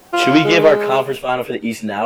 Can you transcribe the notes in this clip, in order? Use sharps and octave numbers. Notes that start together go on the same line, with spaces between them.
F4
G#3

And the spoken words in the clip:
Should we give our conference final for the East now?